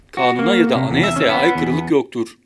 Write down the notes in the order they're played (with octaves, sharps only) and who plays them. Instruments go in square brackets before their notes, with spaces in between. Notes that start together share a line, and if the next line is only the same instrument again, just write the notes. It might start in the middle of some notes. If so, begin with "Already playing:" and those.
[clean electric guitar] F#4
A#3
C3
E2
E5
C#4
B3
E2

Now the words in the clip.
Kanuna ya da anayasaya aykırılık yoktur.